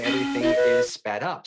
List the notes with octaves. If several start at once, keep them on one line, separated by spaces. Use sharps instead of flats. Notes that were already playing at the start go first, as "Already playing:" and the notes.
C#4
E4 D#5
B4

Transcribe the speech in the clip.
everything is sped up.